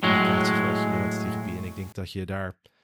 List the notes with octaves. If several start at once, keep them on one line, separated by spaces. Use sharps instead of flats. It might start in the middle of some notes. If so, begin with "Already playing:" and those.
A2 F#3 G#3